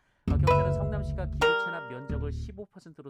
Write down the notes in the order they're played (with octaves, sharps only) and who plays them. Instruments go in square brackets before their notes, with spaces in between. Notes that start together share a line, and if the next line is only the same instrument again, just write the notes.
[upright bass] F#1 D2
[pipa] B4 E5
G3 A#4
[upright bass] D1